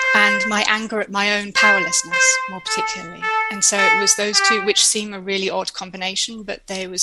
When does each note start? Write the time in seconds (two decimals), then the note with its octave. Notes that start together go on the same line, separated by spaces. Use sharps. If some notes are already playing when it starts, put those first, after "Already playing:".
Already playing: C5
1.56 C5
2.12 C5
2.67 A4
3.22 A4
3.77 A4
4.34 G4